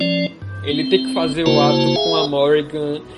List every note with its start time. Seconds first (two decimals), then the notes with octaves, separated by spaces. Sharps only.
0.01 F3 C#4 D5
0.42 G2
0.71 C4
1.46 C#3 A#3 E4 F#4 C5 A5
1.96 G#4 E5 F5 G#5